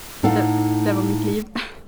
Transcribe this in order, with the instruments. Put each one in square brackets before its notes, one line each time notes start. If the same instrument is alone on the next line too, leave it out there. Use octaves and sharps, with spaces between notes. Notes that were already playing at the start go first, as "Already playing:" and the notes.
[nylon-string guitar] A2 D#4 A4 F5 F#5 A5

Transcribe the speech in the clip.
Det, det var mitt liv.